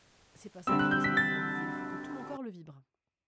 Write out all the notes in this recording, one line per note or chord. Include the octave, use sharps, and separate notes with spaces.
D3 G3 C4 E6
F#6
G6
B6
A6